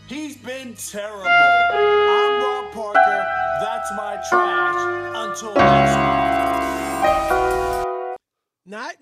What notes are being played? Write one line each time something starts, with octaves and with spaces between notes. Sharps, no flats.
F5
G#4
E5 F#5 G5
F4 D5
C#2 C#4 E4 F#4
D#5 G5
F#4 B4 F5